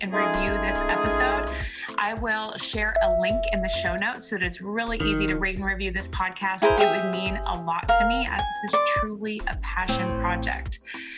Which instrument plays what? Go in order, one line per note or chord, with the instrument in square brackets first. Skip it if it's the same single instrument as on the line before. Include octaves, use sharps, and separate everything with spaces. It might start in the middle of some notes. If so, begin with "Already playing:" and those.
[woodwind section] G#3 A3 C#4 D#4 F4 G#4
[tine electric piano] E5
[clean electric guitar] D#3
[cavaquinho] E4 G#4 A#4 C5
G4 G#4 C5 E5
A#4 F5
G#5
D5 C6
[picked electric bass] A2 [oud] C4